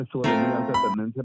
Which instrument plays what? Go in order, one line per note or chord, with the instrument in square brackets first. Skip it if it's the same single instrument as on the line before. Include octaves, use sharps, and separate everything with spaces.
[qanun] A3 C4 F4 A#4 [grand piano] A#5
[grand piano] B5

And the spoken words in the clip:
estuvo de muy alta tendencia,